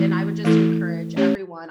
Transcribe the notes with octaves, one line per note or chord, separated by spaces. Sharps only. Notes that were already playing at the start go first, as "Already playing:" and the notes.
Already playing: E3 A3 E4
E3 A3 E4 A4
A3 C#4 G4 C#5